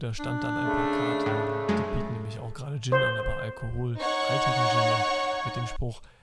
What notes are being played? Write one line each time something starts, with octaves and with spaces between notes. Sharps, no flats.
D4
C#3 A3
A2 A3
F#2 G#3
C5
D#4 C#5 F#5 C#6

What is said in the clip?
da stand dann ein Plakat, die bieten nämlich auch gerade Gin an, aber alkoholhaltigen Gin und mit dem Spruch